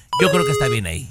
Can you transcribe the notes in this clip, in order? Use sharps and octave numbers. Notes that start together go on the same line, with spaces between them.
B5
A#4
C#5
G#4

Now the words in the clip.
Yo creo que está bien ahí.